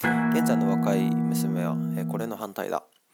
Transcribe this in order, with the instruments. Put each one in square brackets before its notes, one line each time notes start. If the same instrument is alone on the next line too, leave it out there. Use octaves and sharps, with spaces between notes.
[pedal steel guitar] E3 A#3 F#4 B4 G#5